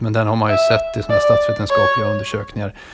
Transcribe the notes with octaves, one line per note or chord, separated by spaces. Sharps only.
E5
D5
C#5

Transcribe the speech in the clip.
men den har man ju sett i sådana statsvetenskapliga undersökningar